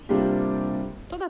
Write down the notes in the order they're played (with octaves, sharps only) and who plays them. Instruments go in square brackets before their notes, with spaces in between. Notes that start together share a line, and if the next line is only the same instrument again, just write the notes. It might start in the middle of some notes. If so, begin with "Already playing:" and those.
[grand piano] C3 G3 A#3 D4 F4 G4